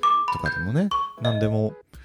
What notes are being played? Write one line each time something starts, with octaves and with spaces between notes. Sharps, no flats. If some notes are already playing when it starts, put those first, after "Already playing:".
D6
B5
G6
C#6
D#5